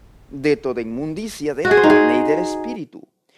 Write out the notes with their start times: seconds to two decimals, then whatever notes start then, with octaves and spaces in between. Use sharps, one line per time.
1.65 F#4
1.71 G#4
1.77 C5
1.83 D#4
1.90 G#4